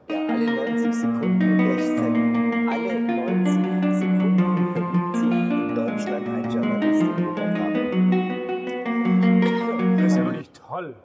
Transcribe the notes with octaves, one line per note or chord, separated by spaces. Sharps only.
D#4
A#3
A#4
A#3
A#3
A#2
F#3
D#4
B3
D#4
A#2
A#3
A#3
A#3
A#4
A#3
F4
F#3
D4
F#3
D4
F#3
F#3
F3
F3
F3
F3
A#3
F4
D4
A#2
G#3
F#4
A#2
A#2
G#3
D#4
F3
F3
G#3
D#4
B3
F#3
F#4
B3
F#4
B3
A#3
F#3
A#3
A#4
A#3
F#3
D#4
B2